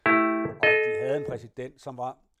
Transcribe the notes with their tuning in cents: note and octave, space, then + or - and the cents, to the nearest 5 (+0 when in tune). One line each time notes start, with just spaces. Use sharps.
A3 +0 E4 +0 G4 +0
A4 -25 D#5 -5